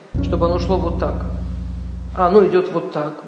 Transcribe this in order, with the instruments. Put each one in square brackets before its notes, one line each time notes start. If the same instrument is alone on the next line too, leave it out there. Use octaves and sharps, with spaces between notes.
[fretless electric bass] B1 F2 F#3 C#4